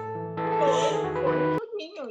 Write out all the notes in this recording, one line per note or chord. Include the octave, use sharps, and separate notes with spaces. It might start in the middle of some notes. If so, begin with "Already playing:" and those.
Already playing: A2 A4
E3
E3 A4
G#4
A4
E3
D#3 A4
G#4
E2 F#4
B4
D#3 B4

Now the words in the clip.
Foi, foi no joguinho.